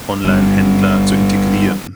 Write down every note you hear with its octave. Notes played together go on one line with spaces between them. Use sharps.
G1 G3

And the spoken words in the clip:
Online-Händler zu integrieren.